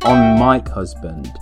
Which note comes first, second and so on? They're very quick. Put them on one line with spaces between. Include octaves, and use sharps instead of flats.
F#4 E5 G5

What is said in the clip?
on-mic husband.